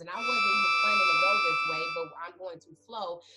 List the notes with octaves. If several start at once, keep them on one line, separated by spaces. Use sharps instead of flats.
D6 E6